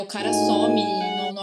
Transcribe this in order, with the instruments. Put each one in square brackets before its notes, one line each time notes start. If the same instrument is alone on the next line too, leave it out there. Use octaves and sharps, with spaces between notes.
[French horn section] A2 G#3 D#4 F#4 [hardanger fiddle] G#5
[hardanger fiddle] G#5
[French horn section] G#3 [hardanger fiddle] F#5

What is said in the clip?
O cara some, não, não